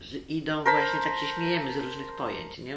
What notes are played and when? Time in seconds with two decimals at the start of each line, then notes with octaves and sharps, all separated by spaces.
0.65 A#4 C5 A5 B5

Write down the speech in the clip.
idą właśnie, tak się śmiejemy z różnych pojęć, nie?